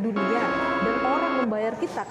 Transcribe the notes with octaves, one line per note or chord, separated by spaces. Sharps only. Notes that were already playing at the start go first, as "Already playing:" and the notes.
C4 C#4 E4 F4 G#4 C#5